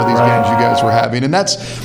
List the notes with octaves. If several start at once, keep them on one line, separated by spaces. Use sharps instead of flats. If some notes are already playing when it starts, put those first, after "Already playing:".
Already playing: G3 C#4 F#5 A#5 C#6
A#3
A#3
C#4